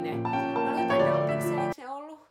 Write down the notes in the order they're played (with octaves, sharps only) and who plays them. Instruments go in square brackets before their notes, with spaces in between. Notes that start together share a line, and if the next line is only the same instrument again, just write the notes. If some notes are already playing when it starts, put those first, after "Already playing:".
Already playing: [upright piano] A#2 F3 A#3 C#4 G5
A#2
A5
C#4 G5
A#3 A5
F3 G5
C#5
D2 D5
A3
E5
F3
G5